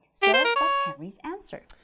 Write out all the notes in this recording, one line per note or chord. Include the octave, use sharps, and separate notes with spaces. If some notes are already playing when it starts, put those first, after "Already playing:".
G4
C5
A#4
C#5